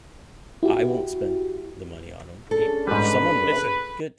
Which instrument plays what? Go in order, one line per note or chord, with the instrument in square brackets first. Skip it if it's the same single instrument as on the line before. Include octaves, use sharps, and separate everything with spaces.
[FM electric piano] E4 F#4 G4
[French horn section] C#4 D4 G#4 [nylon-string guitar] A4
[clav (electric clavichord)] G#2 G3 [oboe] B4